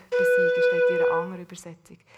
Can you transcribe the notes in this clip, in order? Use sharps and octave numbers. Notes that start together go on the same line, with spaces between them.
B4